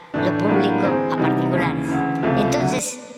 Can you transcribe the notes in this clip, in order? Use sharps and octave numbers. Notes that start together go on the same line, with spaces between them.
A2 E3 A3 D4
A2 F#3 A#3 D4 G4
E3 G#3 C4
C3 E3 G3 B3 D#4
D#2 C#3 E3
D2 C#3 E3
C#2 C3 F3 A3
D3 F#3 A3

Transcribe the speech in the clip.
lo público a particulares. Entonces,